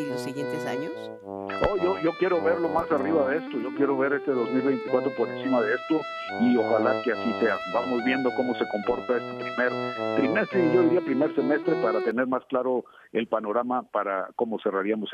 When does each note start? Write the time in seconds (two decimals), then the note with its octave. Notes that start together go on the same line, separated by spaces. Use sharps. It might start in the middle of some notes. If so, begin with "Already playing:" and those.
Already playing: B4
0.08 B2
0.36 B2 B4
0.94 A2
1.21 G2
1.49 E5
1.78 F#2 E5
2.06 D5
2.35 G2 B4
2.62 F#2
2.90 G2 C4
3.47 D4
3.76 C3 E4
4.04 G4
4.32 C3 A4
4.88 C3 C5
5.16 B2
5.45 E5
6.01 E5
6.29 G2 F#5
6.57 A2
6.85 E5
7.13 G2 E5
7.70 F#2
7.99 G2 F#5
8.27 A2 F#5
8.83 G2 E5
9.11 B2
9.39 E5
9.68 B2 E5
9.97 A2
10.24 D5
10.52 B2 C5
10.81 E4
11.09 C3
11.36 D3 E4
11.65 E3 F#4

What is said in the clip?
y los siguientes años? Oh, yo, yo quiero verlo más arriba de esto, yo quiero ver este 2024 por encima de esto y ojalá que así sea. Vamos viendo cómo se comporta este primer trimestre y yo diría primer semestre para tener más claro el panorama para cómo cerraríamos